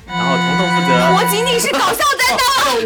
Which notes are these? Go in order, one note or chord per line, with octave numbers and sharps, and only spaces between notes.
F3 F#5 B5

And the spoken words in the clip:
然后彤彤负责我仅仅是搞笑担当。